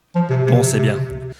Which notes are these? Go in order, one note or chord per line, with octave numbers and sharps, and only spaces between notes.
F3
C3
C3
C3
C3